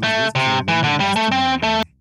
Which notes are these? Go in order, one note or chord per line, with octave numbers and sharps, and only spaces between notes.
A3
C3
E3
D3
G3
A3
C4
A3